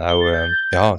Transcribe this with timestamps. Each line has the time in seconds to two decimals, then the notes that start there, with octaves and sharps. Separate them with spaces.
0.09 G7
0.21 A6
0.33 G6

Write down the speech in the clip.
auch äh, ja,